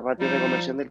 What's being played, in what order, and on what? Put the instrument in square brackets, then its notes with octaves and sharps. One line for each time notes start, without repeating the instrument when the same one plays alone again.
[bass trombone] F3 [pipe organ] G3 D#4 C5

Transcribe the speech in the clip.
ratios de conversión del